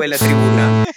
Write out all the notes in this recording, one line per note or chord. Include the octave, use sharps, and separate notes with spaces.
A2